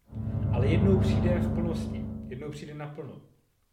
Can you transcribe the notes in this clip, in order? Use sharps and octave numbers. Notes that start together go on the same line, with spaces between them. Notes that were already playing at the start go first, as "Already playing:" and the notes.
G1 C#2 A2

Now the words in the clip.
ale jednou přijde v plnosti, jednou přijde naplno.